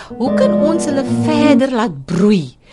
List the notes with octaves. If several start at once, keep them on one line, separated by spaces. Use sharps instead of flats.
B3
G#3 D5
F3
F3
B3
B3
A#2
A#3
C#4